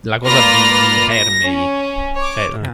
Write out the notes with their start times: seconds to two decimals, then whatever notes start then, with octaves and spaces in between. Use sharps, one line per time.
0.25 A#3 F4 B4 D5 F6 A#6
1.11 A#6
1.43 C#4
2.17 C#5 D6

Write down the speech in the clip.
la cosa vi, vi permei. Cioè, ah.